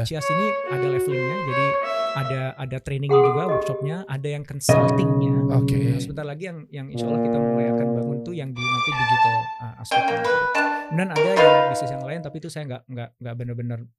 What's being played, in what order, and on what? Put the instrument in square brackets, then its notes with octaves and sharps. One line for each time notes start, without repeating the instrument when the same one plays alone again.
[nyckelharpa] C#5
F#4
C5
C#5
E5
[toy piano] G#4 F#5 C6 D#6
A4
G4 D#5
[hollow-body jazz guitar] B1 C#3 D#5
[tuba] A#2
[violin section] D6
A5
[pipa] C#4 G5
A#3
B4
D4 A5
A#4
D#4 F4 B4 F5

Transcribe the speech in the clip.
Nah, Cias ini ada levelingnya, jadi ada ada trainingnya juga, workshopnya, ada yang consultingnya. Oke. Nah, sebentar lagi yang yang Insya Allah kita mulai akan bangun tuh yang di nanti digital uh, aspeknya di situ. Kemudian ada yang bisnis yang lain, tapi itu saya nggak nggak nggak benar-benar